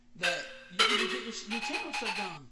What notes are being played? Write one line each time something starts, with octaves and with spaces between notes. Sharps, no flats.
C5
A4
G#4
F#4
F#4
G#5
G#5
G#5
G#5
A5
G#5